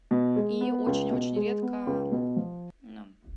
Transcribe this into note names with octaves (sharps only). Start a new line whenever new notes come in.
B2
G#3
B3
C#2
B2
G#3
B3
C#2
B2
F3